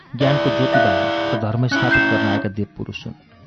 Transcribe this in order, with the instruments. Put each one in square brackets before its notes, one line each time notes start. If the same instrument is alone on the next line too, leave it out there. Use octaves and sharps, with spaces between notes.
[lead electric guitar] E4 D5
[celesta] E5 F5 F#6
[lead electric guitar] C#4 E4 [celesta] F#6
[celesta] G6 C7 E7